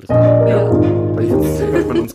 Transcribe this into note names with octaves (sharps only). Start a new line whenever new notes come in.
A#1 A#2 D#5
D5
A#4
G#4
G#1 G#2 D#3 F4
D#2 D#3 G4
G#4